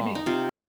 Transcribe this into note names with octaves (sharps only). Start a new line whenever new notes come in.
D#4
C3 F4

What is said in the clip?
wrong?